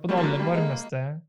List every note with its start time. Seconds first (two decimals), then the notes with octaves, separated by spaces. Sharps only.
0.09 G3 A#3
0.17 F3
0.23 F#3
0.39 G3
0.54 G#3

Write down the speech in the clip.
på det aller varmeste,